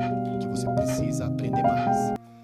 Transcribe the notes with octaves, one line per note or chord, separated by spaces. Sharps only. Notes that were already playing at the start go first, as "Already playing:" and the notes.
Already playing: B2 G3 F5
G3
G3
B2
F5
C3 D#5
D#3
C3
G3
G5
B2 F5
G#3 G5